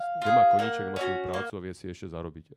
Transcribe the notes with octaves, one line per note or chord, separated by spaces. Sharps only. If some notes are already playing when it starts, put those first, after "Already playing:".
Already playing: F5
F4 G#4
A#3 F#5
C#4 F#4
A#3